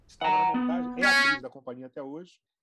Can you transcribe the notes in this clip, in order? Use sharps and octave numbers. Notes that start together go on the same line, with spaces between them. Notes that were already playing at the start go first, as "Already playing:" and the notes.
F#5 A#5
B3
C#4